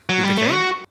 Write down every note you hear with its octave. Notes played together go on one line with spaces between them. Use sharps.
F#3
G3
A3
F#4